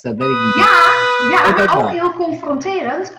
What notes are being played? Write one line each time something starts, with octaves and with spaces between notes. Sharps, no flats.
B4 D#6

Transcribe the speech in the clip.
Dat weet ik niet. ja, ja maar ook wel. heel confronterend.